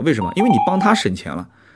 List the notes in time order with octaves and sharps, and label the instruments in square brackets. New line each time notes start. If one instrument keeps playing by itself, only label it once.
[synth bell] A#5
G5
G5
G#5
G5